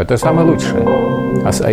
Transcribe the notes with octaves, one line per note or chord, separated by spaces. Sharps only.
C3 C5
G3
A#3
G3 C5
C3
G3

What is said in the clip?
это самое лучшее– а, а